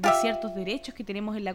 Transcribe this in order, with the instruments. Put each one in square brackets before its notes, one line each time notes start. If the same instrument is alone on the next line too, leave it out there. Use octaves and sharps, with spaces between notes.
[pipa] F4 G4 E5